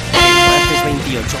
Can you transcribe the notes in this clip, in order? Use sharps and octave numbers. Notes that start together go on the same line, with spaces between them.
F4 F5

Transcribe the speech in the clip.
El martes 28,